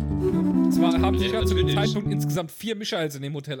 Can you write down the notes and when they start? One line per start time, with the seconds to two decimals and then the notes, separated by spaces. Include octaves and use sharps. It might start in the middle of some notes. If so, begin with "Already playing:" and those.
Already playing: D2
0.11 G2
0.21 F#4
0.32 F#3 E4
0.43 D4
0.54 C4 E4
0.71 D4
0.76 C4 E4
0.94 E4
0.98 E2 F#4
1.19 G3
1.41 E2
1.63 D3
1.85 A3
2.06 D3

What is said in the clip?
ne? Es war, haben sich äh, ja zu dem Zeitpunkt insgesamt vier Michaels in dem Hotel